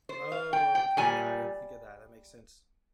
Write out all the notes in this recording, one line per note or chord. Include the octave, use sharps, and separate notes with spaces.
C5
F5
G5
G5
A#2 G3 G#5